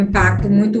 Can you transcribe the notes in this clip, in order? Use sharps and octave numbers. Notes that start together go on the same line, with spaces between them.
A#2
G#2
C#3